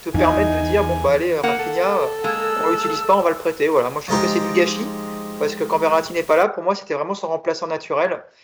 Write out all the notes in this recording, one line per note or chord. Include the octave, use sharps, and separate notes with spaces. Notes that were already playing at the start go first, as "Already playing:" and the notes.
E2 E3 D#4 G#5
A#3 F#5
A4
G#3 A#3 E6
F3 G#3 D#4 G4